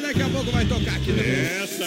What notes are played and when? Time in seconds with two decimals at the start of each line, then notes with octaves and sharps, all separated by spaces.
0.14 G2 A#2 E3 F#3
0.33 A#1
0.53 F1 C#2 G2
0.88 C2
1.07 D#2 B2 G3 A3
1.25 C3 F#3